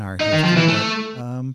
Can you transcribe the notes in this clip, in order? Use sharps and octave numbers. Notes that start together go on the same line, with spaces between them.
D#4
D#3
F3
E3
A3